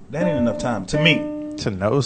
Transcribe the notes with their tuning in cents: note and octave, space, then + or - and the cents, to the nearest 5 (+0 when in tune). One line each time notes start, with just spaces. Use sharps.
D4 +25
D4 +40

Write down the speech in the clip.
that ain't enough time to me. One. to know.